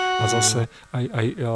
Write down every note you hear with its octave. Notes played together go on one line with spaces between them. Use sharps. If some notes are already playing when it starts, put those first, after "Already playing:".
Already playing: F#4 F#5
A2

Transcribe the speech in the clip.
a zase aj, aj